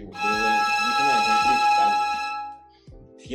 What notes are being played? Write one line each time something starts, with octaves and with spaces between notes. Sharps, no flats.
G#5 E6